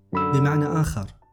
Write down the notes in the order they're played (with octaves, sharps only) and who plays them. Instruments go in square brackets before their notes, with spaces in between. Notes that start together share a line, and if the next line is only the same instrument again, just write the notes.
[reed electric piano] F#2 B5 E6 [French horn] D3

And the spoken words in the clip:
بمعنى آخر